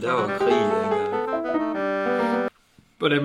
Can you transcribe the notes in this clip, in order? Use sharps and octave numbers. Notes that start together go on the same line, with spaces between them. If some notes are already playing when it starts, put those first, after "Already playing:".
F3
F#3
G3
G#3 G4
A3 G#4
A4
A4
G#4
B3 A4
C4
E4
B3 E4
A3 D#4
G3 D4
B3
A#3
B3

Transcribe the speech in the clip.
der var krig dengang. Hvordan